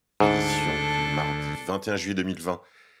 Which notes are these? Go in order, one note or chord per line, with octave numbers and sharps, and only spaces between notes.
D2 G#2 D4 A4